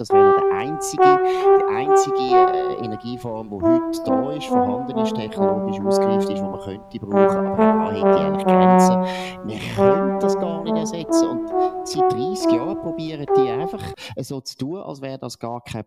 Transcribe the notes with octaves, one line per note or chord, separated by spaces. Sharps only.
G4
F#4
G4
G4
F#4
E4
C4
B3
A3
G3
G3
G3
A3
G3
F#3
G3
G3
A3
E4
F#4
F#4
E4
G4